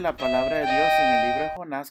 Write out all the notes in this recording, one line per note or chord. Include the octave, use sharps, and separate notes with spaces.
E5
D#5 G5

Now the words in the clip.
la palabra de Dios en el libro de Jonás